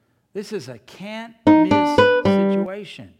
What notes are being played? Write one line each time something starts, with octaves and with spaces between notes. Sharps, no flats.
D#4
D4
B4
G3